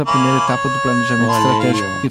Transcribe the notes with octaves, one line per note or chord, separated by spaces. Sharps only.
A#3 C#4 E4
C#5
A5 B5 C6
F5
C#5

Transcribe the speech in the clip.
a primeira etapa do planejamento Olha aí, estratégico, ó, que